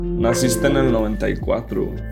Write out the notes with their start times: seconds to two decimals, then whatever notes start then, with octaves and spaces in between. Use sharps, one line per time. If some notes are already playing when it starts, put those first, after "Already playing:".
Already playing: F3
0.16 F3
0.28 C5
0.42 A2
0.66 A2